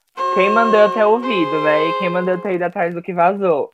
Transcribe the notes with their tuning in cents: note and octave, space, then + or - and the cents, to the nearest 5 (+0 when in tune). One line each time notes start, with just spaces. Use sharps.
F#4 +0 C5 +40
G#4 +0 C5 +0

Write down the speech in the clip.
quem mandou eu ter ouvido, né? E quem mandou eu ter ido atrás do que vazou.